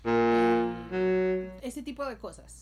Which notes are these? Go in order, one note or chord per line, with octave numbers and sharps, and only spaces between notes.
A#2
F#3